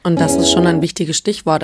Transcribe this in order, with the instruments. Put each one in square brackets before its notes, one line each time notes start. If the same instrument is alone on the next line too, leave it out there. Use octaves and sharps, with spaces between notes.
[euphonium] E2 [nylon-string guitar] C#4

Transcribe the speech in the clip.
Und das ist schon ein wichtiges Stichwort.